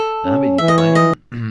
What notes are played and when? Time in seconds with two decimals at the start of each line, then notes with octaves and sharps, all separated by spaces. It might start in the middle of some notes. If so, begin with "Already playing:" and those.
Already playing: A4
0.25 C#4
0.58 E3 E5
0.68 D#5
0.78 C#5
0.95 D#5